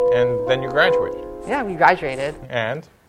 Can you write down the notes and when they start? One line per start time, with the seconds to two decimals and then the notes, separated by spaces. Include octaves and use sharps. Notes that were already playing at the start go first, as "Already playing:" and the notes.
Already playing: B3 F4
0.39 D#4
0.46 F4
0.54 G4
0.64 G#4
0.74 B4
0.84 C4
1.44 G4
2.05 G4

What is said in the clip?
And then you graduated. Yeah, we graduated. And?